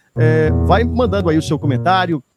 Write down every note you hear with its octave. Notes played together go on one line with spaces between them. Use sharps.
A#2
E2
F#2
A#2